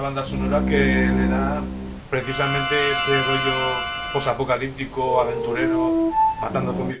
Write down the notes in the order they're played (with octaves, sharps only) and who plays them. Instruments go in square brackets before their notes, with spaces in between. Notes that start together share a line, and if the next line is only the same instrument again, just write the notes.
[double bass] C2 C3
[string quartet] F5 C6 D6 E6 F#6
[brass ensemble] A#2 G4 A4 A#4
E4
A5
F2 G#2 F#3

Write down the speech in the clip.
banda sonora que le da precisamente ese rollo posapocalíptico, aventurero, matando zombies